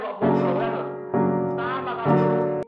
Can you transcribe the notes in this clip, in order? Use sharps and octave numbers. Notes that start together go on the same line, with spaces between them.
C#3 F#3 A#3 D4
C#3 F#3 A#3 D4
D3 F#3 A#3 D4